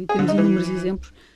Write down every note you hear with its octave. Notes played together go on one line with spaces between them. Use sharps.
G#4
D3
D#4
E3